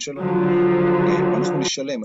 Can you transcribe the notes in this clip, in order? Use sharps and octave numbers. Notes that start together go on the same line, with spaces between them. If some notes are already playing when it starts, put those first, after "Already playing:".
D3 F3 F#3